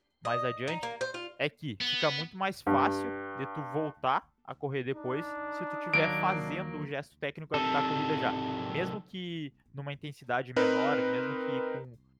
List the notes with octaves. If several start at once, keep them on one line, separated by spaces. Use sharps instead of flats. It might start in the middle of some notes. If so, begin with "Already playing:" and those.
D#5
D#4
A#3
C5
F4
B3
G2
D4 D#4
D#2 F#3 A#3 D7
C3 D#3 A4
C4 D#4 A#4 B4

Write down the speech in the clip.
mais adiante é que fica muito mais fácil de tu voltar a correr depois se tu estiver fazendo o gesto técnico da corrida já. Mesmo que numa intensidade menor, mesmo que com